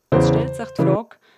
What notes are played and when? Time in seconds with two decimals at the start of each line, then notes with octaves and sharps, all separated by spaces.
0.12 E2 C#3 E3 C5
0.79 C#3 E3